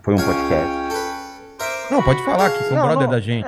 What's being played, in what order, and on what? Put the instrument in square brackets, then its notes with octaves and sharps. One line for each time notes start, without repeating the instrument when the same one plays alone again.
[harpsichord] C#2 C#5 F5 [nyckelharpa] C#4 G5
[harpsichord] A4 B4
[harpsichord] A#4 E5 [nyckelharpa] C5 D6
[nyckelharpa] F#4 B5
[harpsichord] G#4 A5 [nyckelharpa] F5